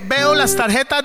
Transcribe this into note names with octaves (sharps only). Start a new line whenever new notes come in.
C3 F#3 C4 G4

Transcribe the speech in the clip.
veo las tarjetas